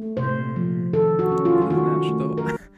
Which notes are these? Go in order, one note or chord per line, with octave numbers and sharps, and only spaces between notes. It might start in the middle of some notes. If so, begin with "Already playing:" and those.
Already playing: A3
C3 C5
F3
D#3 A4
F#4
C#4
F4
F4
D#3 F#4
A3
A#4